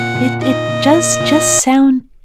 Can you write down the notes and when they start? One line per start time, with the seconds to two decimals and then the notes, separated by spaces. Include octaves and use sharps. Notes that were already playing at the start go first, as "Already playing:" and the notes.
Already playing: A#2 A#3 F#5
0.14 A#2
0.40 D#4 D#5
0.68 A#2
0.93 A#3
1.20 A#2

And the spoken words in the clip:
It it does just sound